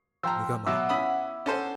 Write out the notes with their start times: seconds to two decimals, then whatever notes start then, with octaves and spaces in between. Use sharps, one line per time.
0.23 F3 G5 A#5 C6 E6
0.67 B2 F#3 E5 F#5 D6 E6
0.89 B3 C#4 E4 B5 D#6
1.46 C#4 D4 A4 C5